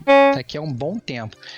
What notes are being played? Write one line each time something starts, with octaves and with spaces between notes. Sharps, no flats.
C#4